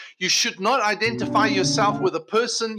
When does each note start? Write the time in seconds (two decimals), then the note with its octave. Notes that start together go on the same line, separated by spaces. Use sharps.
1.06 B2
1.22 D4
1.37 C#4
1.63 D3
1.79 A3
1.92 F5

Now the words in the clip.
You should not identify yourself with a person.